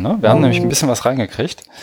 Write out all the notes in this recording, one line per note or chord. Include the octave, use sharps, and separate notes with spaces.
A#2 F3 A3